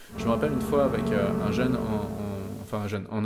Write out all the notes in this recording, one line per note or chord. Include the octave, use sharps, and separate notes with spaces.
F1 C#2 C#3 F#3 A3 A#3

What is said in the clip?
Je me rappelle une fois avec euh, un jeune, en, en- enfin un jeune, en